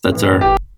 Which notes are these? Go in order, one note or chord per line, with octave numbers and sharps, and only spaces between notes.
A2 E3
G4